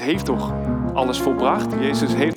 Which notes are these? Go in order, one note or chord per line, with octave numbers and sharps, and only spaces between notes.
C#2
G#3
C#2
B2
F3
C#4
F4
G#3
A#2
A3
A#2
F3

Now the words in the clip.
heeft toch alles volbracht. Jezus heeft